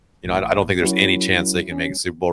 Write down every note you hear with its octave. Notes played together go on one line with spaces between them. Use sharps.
A1 A2
F#3 C#4 E4 F#4 A#4
C#4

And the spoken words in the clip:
You know, I, I don't think there's any chance they can make a Super Bowl